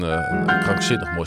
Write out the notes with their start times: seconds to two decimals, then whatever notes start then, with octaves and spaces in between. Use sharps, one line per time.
0.11 F#5
0.31 E3 F#3 G#3
0.48 F4 F#5 F6 G6
1.05 F4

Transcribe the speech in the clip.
een, een krankzinnig mooi